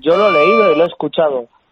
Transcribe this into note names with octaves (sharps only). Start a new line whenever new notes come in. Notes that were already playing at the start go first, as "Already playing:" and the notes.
D5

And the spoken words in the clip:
Yo lo he leído y lo he escuchado,